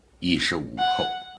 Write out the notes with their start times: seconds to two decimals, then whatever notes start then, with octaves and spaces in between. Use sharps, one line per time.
0.78 F#5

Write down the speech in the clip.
已是午后。